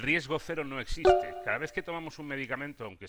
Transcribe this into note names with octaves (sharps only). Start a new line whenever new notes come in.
F#4 D5 F5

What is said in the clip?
riesgo cero no existe. Cada vez que tomamos un medicamento, aunque